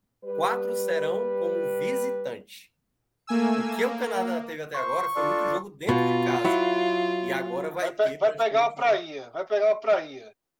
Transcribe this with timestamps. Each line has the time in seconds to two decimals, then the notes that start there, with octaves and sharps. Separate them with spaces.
0.25 G3 B4
3.27 A3 A#3 G#5 E6
3.77 A#3
4.75 C5 C#6
5.16 D4 F4 A4 D5
5.89 B2 F4
6.44 F#3 E4